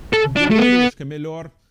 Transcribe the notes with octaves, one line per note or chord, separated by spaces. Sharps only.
A4
D4
A3
B3